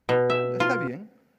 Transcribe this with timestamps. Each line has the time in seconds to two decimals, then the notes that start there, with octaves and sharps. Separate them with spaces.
0.09 B2
0.30 E5
0.60 F4